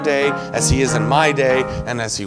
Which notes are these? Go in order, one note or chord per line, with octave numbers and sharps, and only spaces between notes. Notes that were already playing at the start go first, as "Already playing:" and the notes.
Already playing: G#3 C#4
C#3 F3 C4 F4 G#4
D#3 G3 A#3
D#3 G#3 C4 G4 A#4
G#3 D#4 G#4
G#3 C4 G4 A#4